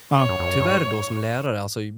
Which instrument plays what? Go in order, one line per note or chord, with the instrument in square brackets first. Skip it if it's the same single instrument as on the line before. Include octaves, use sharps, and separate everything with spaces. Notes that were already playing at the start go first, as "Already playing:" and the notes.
[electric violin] C#5
[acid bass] F#2
F2
F#2
G2
G#2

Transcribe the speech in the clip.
Ja. Tyvärr då som lärare, alltså